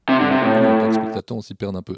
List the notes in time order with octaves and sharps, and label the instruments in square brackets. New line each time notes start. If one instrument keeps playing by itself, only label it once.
[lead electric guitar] C3
D3
C3
A2